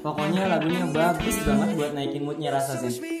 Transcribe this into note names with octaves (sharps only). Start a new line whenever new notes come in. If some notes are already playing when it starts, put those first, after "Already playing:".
Already playing: A3
G3
A3
B3
A#3
F#3 A3
G3
G#3